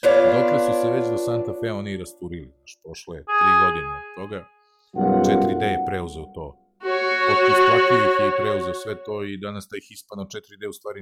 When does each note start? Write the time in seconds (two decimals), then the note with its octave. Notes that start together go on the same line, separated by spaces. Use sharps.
0.03 B3 D4 F4 C#5
3.28 G#4
4.96 B1 F#2 G3 F4 F#5
6.83 F#4 C#5